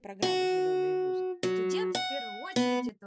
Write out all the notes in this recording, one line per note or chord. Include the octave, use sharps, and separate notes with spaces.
F#4
F#3
F#5
B3